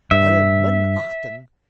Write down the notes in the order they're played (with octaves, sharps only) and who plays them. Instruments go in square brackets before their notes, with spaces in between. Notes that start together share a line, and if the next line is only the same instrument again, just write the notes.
[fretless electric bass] G2 [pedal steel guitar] E5